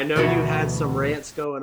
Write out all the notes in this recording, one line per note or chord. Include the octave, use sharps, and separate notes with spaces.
D2 B2 E3 B3 E4 F#4